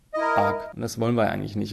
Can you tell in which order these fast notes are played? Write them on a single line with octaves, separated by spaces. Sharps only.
D#5 E4 A#4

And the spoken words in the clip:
arg. Und das wollen wir eigentlich nicht.